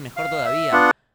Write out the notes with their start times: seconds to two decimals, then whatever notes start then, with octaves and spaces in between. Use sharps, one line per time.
0.17 F5
0.45 E5
0.72 B3 D4 F4 F#5